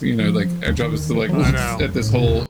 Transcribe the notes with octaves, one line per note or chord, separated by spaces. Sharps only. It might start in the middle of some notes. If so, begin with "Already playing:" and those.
F3
D#2
D#3
E3
F#3
C2
F#2
A2
C3
D#2